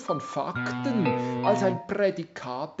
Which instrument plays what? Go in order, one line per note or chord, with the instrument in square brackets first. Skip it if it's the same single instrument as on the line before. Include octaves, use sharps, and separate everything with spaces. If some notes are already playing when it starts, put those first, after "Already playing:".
[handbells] D6
[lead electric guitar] B2 [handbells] F6
[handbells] A#4 B4 A5
F5 A#5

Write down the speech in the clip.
von Fakten als ein Prädikat